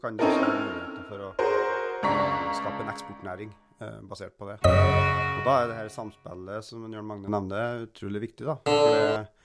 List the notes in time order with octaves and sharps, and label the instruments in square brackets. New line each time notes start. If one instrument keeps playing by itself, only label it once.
[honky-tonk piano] C4 C#4 D#4 E4 A4 A#4
F6
F#4 G#4 A#4 C5
C#2 D4 A#5 C#6 B6
[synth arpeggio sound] F#2 D#5 B6 [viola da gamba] C#3 F#4
[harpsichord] D3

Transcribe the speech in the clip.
kan det også være muligheter for å skape en eksportnæring basert på det. Og da er det her samspillet som Jørn Magne nevnte, utrolig viktig. da. For det,